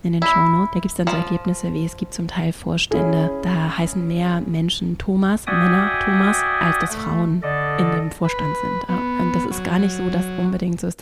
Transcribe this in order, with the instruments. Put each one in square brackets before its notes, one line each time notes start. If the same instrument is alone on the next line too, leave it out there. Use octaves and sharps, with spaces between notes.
[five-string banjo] E4
F3
[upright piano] C#4 E4 G#4
[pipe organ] F#4 D5 E5 G5 G#5 D#6
A3
D3 A4 D5 D#5
[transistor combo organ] B4
B3
F#3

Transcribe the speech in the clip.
in den Show Notes. Da gibt es dann so Ergebnisse wie es gibt zum Teil Vorstände, da heißen mehr Menschen Thomas, Männer Thomas, als das Frauen in dem Vorstand sind. Und das ist gar nicht so, dass unbedingt so ist,